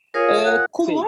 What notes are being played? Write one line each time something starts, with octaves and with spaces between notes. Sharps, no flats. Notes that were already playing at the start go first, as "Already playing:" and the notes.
F4 G#4 A#4 C#5 F5
F#5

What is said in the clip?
Uh, como Sim.